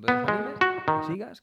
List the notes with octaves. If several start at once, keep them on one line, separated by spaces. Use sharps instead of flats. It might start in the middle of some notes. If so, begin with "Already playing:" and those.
B3
G#3
F#4
D#3